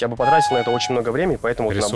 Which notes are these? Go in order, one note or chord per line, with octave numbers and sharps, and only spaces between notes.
G#5
F#5